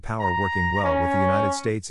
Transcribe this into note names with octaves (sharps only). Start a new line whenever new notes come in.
A#5
C#4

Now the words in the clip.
power working well with the United States